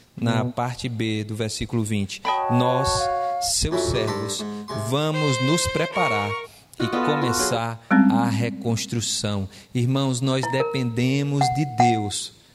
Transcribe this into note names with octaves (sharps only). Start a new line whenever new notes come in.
B2
F#4 C#5 D#5 G5 A5 B5
F5
F2 F#3 C#4 E4
F2 C3
G2 A4 A#4 C5 B5
G#2
C3 G#3 C6
C5
A#4 C#6
F4 F#4 D#5 F#5
B3 F4 A4 D#5
F4 F#4
F#3 G#4
G3 G#3 C4 C#4
E4
A#4
F#5
F#5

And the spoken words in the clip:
na parte B do versículo 20: Nós, seus servos, vamos nos preparar e começar a reconstrução. Irmãos, nós dependemos de Deus